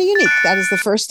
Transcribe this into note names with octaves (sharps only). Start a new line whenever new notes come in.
A6
D7
F#6
C#7
A6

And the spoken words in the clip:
of unique. That is the first